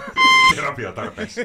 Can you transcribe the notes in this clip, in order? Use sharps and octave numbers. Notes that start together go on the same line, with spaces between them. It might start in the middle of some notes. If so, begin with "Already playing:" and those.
C6